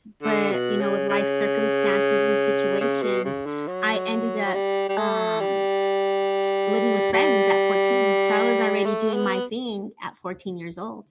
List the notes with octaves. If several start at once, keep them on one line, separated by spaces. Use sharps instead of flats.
D3
B2
C#3
C#3
C#3
B2
C#3
D3
F#3
F#3
G3
G3
A3
G3
G3
A3
B3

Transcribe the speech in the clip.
but you know, with life circumstances and situations, I ended up um, living with friends at 14. So I was already doing my thing at 14 years old.